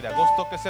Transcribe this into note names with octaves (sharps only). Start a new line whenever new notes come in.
D4